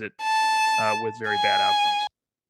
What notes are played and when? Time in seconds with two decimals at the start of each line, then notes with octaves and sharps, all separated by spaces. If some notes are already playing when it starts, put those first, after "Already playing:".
0.23 A5
1.28 G#5